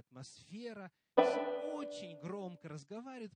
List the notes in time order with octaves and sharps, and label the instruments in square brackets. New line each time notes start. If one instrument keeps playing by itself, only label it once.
[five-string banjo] D4 B4 D5 E5 G5